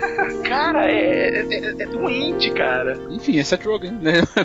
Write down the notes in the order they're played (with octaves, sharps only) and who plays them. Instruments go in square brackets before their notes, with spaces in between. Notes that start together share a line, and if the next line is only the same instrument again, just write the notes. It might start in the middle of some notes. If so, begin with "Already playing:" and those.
Already playing: [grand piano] D#3 A#3 A#4
D#3 A#3 G4
G4
F4
D#4
D#4
F4
C3 F3 A#3 A#4
A#4
C3 F3 A#3 C5
F4
G4
A#4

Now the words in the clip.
cara, é, é- é- é doente, cara. Enfim, é Seth Rogen, né?